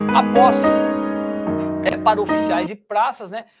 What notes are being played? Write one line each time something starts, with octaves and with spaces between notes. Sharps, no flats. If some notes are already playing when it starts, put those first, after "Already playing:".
Already playing: G#2 D#3 G#3 G#4
B3 B4
C#4 C#5
D#4 D#5
F#2 D#3
D#4 D#5